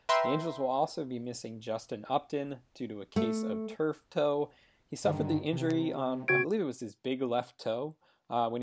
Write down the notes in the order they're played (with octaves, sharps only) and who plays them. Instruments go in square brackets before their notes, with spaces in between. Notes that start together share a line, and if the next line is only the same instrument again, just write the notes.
[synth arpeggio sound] B4 E5 G5 A#5 C6
[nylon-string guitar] A3
[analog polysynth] G2 D3 D#3
C3
[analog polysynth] C#3 C4 [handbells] F#4 G#6 D7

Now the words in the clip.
the Angels will also be missing Justin Upton due to a case of turf toe. He suffered the injury on, I believe it was his big left toe, uh, when